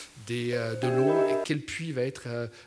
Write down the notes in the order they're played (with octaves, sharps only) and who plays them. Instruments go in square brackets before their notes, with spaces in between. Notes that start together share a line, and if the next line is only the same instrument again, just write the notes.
[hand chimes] C5
[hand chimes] D4 G5 [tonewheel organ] G4 E5
[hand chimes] A#4 D#5 B5